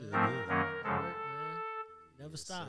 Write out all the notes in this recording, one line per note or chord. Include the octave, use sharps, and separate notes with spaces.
G#2 F3 A3 C4 A#4
F#2 D#3 F#3 A#3 C#4 A#4
F#2 C#3 F3 G#3 A4